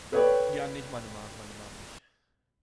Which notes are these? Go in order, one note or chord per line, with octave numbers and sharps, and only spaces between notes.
A4 B4 C#5 D5 G5